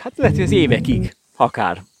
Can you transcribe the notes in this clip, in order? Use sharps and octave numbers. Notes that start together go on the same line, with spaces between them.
F1 B1 G#2 D3
F#1 C#3 G3 C#4
C3 E3 A3 B3
A#1 E3 F#3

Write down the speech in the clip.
Hát lehet, hogy az évekig, akár